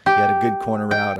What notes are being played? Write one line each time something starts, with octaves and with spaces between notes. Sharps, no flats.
G4
G5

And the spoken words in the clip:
He had a good corner route.